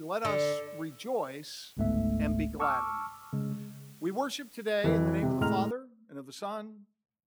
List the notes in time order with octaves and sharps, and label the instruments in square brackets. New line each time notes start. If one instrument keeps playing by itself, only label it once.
[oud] D3
[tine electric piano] G1 C#2 G#2 A3 B3 E5
A5 C#6 D6 E6 F6
C#3 G#3
[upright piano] F2 E3
C3
A2 G#3 A#5 F6 F7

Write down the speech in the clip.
Let us rejoice and be glad in it. We worship today in the name of the Father, and of the Son,